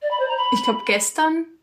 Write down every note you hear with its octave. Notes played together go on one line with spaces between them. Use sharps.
D5
B5
C5
A#5
B5